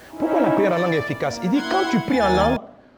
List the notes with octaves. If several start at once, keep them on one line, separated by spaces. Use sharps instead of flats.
C#4 D#4 E4
D5
A#3
E4 F#5 C6 G#6
D#2 A#3 G#5 A6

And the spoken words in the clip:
Pourquoi la prière en langue est efficace? Il dit quand tu pries en langue,